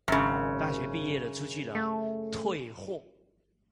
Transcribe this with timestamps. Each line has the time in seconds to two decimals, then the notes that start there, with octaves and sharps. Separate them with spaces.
0.08 G#1 F#2 C#3
1.75 A3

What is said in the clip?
大学毕业了，出去了，退货，